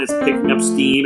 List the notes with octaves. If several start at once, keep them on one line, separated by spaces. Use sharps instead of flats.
D4
C4
A#3
F3 A3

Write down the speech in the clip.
It's picking up steam.